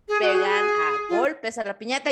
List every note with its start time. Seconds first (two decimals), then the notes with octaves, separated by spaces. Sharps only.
0.08 G#4
0.22 F#4
0.35 G#4
0.49 G#4
1.09 F4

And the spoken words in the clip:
pegan a golpes a la piñata.